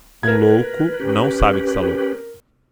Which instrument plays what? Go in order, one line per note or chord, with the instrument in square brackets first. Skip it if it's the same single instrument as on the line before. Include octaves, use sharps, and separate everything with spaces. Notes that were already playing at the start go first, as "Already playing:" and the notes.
[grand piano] A#4 G#6 [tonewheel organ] B4
[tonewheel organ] C#4 G4 B4